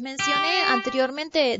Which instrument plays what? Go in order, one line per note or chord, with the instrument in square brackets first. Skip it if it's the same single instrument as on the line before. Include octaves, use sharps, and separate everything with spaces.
[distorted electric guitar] G4